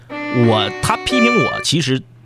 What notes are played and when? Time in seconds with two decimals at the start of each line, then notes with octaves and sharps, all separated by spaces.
0.10 D4
0.43 F#4
1.11 D5